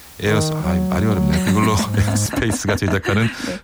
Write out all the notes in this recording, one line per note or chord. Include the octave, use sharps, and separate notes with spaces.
D#3
F#3
F#3
G#2